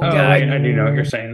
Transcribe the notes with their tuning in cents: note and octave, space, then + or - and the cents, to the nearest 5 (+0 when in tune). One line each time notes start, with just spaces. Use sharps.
D3 -30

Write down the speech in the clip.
god. wait, I do know what you're saying